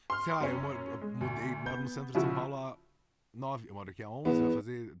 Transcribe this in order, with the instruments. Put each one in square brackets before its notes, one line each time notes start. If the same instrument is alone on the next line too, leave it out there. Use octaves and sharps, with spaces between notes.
[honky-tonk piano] C6 F6
F#2 C#4
G#3
D2
B3 G6
C#3 F3 E4 F#4
[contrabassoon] E2 [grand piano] B3